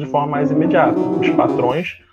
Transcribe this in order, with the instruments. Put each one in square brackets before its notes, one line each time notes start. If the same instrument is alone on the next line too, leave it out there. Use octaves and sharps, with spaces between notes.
[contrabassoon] C3
[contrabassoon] B2 [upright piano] C4
[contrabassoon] C#3 [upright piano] C#4
[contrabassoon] D#3 [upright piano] D#4
[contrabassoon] E3 [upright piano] D4
[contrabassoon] E3
[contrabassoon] F3 [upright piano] E4
[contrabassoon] F#3 [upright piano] D#4
[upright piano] G4
[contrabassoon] E3 [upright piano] F#4
[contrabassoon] E3 [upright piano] E4
[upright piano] F4
E4
[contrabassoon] C#3 [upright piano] F#4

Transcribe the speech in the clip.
de forma mais imediata. Os patrões